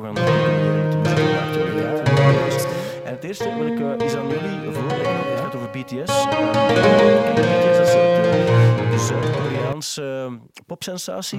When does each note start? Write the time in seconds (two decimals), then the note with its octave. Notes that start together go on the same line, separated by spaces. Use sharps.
0.16 F3
0.27 D#3
1.05 F3
1.17 D#3
2.06 C#3
2.17 C#3
2.29 F3
3.40 A#3
4.00 A#3
4.30 D#3
4.75 C#3
4.90 B3
5.05 C#4
6.09 C#4
6.32 D#4
6.54 C#4
6.69 A#3
6.76 F#3
6.83 G#3
6.98 A#3
7.37 D#3
7.43 F3
7.88 F3
8.24 F3
8.32 D#3
8.47 A#2
8.78 G#2
8.93 A#2
9.08 B2
9.23 D#3
9.33 C#3
9.44 B2
9.55 C#3